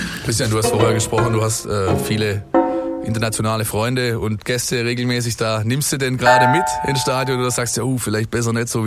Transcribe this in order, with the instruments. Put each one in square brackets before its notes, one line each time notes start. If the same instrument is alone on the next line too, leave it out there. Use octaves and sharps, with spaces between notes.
[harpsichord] A#3 B3 F#4
A#1 F2 A2 B4 D#5 B5
F4 C5 C#5 E5 F5 G5
E2 C#3 G3 C#4
[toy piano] C#4 E4 C5 F#5 A#5 E6
[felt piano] D#5 F#5 A5 F6 G6 A6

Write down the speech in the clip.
Christian, du hast vorher gesprochen, du hast äh, viele internationale Freunde und Gäste regelmäßig da. Nimmst du denn gerade mit ins Stadion oder sagst du, oh, vielleicht besser nicht so